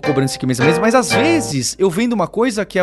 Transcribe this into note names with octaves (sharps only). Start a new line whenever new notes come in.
C4 D5
A#3 B3 G4 D5 D#5
A2 F#3 G3 A#3 D5 G5